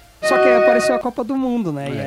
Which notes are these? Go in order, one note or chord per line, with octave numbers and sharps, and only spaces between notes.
F#4 D#5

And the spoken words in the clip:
só que aí apareceu a Copa do Mundo, né, e É.